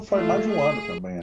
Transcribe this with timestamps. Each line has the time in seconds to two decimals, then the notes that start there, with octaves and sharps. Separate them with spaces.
0.11 A3 F4
0.47 G#4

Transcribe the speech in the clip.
faz mais de um ano também,